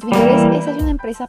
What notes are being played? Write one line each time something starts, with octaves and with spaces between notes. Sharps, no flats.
E3 G3 A#3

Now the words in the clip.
tu interés es hacia una empresa